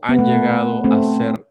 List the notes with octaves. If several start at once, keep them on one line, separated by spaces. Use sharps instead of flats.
B3
A3
A3 C4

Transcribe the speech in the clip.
han llegado a ser